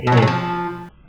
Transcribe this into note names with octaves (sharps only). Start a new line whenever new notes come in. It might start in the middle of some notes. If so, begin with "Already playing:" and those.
B2
F#3
A#2
F#3
F3